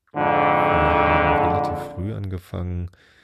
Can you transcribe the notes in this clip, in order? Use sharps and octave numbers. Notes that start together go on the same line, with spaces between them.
F2 G#2 D3